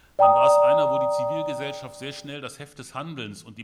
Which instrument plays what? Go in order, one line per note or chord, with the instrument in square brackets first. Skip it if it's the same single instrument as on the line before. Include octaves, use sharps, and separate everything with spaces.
[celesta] D5 G5 A#5 D#6